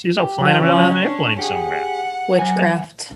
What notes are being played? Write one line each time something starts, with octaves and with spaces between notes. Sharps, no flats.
G4
C#3 C#4
D4
G4 G#4 F#5
F#3 G#5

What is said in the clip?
He's out flying Yeah, around in what? an airplane somewhere. Witchcraft.